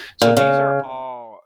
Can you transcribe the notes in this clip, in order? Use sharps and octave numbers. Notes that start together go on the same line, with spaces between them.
A#2
C#3